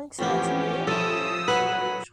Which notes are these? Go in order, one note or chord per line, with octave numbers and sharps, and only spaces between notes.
F2 A2 E3 B3 C#4 G4
F3 C#4 E4 A4 D#6 E6
F#3 B4 F#5 G#5